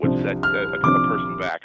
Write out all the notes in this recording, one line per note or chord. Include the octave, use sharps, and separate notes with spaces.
C2 C3 F3 D4
F6
C2 C3 F3 D4 D6